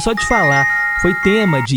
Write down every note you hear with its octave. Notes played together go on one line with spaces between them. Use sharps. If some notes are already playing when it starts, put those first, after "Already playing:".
Already playing: G#5
D#6 A#6
C7
G#5 A#6
C7
A#6
F6
F6
C#6 C7
C#7
A#5